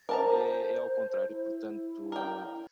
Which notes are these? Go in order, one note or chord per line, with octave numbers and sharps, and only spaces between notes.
A#4 C5 A5 A#5
E4
A#4 G5